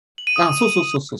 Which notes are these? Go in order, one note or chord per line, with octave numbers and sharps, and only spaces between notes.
F#7
D#7
D#6